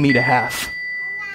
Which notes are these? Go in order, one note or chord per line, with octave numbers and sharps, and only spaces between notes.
B6